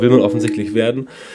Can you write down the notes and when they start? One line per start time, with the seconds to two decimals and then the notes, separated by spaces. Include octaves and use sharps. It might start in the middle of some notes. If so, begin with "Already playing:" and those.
Already playing: B4
0.10 D#4
0.36 D#4